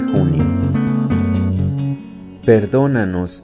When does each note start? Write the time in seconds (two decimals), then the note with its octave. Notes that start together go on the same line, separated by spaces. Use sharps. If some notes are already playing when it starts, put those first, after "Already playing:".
Already playing: A#3 C4
0.16 D3
0.39 F#2 A#3 C4
0.62 C#3
0.74 A3 B3
0.87 C#3
1.10 F#2 A3 B3
1.34 F#2
1.58 C#3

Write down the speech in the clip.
junio. Perdónanos,